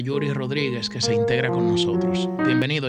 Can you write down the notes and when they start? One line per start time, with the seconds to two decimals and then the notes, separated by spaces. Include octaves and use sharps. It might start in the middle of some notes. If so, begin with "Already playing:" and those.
0.13 G#3
0.57 G#3
1.03 A#3
1.49 F3
1.93 F#3
2.39 D#4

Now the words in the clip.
Yuri Rodríguez, que se integra con nosotros. Bienvenido,